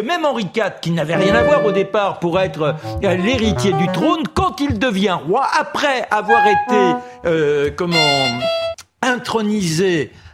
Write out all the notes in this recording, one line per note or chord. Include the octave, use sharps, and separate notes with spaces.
D#3 F3 G3 D5
D#3
D#3
A2
A#2
F4
E2
B2
G4
F#3
D#4
G#5
B3
F5
E5